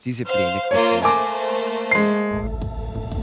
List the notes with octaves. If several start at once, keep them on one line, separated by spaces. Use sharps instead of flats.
C5 F5
A#3 F4 C5 C#5
A3 A#3 C5 G#5 D6
G#3 C7